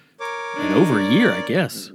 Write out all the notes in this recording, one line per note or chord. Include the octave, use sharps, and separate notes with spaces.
A#4 C#5 D6
D4 D#4
D5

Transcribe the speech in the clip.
in over a year, I guess.